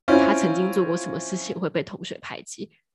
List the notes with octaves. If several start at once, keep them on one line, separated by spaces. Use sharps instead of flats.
C4 C#4 E4 F4